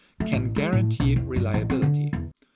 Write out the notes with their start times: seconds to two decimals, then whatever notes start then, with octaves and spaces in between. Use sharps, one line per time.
0.20 A3
0.33 A1
0.56 G#3
0.73 A2
1.00 B1
1.16 E2
1.36 G2
1.54 A1
1.70 C4
1.82 D3
2.13 E2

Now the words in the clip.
can guarantee reliability.